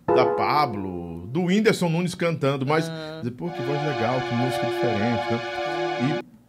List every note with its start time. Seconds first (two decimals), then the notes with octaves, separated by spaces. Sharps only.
0.08 F4 G#4 B4 A5
3.43 F4 D5 F#5 G#5